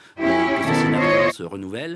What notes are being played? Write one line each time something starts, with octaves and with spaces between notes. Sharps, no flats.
C#4 E4 G4
B2 D#3 A#3 B3 E4 A4
F4 C5 C#5 D#5